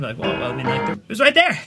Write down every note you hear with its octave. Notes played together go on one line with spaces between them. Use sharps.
C2 G3 D#7 F7
G#1 A#4 C7